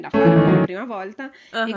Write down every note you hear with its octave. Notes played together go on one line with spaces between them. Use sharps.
A3 C#4
E3
D#3
D#3 F#3